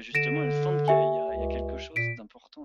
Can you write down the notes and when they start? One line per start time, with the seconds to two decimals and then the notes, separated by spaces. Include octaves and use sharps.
0.15 D3 A#6 D7 E7
0.88 G4 E5 G#5
1.30 C#2
1.96 A#2 B6 D7